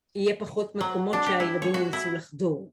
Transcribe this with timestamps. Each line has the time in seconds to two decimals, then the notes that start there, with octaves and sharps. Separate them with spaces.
0.81 F#3
1.13 D4
1.26 G4
1.40 E4
1.62 C#5
1.74 F#4
1.93 E4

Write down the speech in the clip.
יהיה פחות מקומות שהילדים ינסו לחדור.